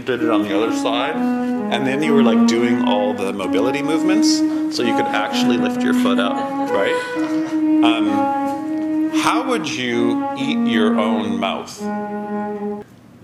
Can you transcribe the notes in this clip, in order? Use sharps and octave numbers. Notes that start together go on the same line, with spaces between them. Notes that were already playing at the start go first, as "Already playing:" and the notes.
D#4
C#4
B3
G#3
A#3
B3
C#4
D#4
C#4
B3
B3
C#4
B4
D#4
D#4
C#4
D#4
C#4
A#3
G#3
G#3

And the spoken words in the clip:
did it on the other side, and then you were like doing all the mobility movements, so you could actually lift your foot up, right? Um, how would you eat your own mouth?